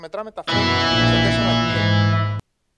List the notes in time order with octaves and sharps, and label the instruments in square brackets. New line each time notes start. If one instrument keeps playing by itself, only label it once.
[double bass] F#2 B2 [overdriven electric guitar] E3 E4
[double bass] A#1
A#2
G#2